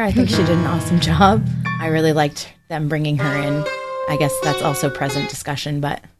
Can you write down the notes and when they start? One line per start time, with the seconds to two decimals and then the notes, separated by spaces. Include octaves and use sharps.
0.09 D2 G2 A#2
0.33 D#3 E3
1.03 E2 A#2 D3
1.36 B2 E3 G3
1.65 C#6 A6 D7
3.19 G3
3.66 C5
4.42 F#4
5.09 G#4